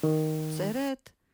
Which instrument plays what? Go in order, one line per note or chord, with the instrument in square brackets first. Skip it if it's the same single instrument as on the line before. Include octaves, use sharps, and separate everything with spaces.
[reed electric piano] D#3